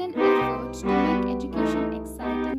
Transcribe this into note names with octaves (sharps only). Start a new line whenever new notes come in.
B3 D#4 G4 C5
G3 B3 F#4 B4
E3 A3 D#4
B3 D#4 G4